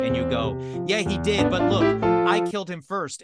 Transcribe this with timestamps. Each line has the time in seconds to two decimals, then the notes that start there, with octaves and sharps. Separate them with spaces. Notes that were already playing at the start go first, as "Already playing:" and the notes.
Already playing: C4
0.10 E2
0.42 C3
0.74 F3
1.06 E2
1.38 A1 B3 D4
1.59 D4 F4
1.70 A2
1.80 E4 G4
2.02 F3 F4 A4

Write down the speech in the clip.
And you go, yeah, he did. But look, I killed him first.